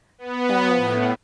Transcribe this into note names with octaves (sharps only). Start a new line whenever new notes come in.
B3
A2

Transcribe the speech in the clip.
euh,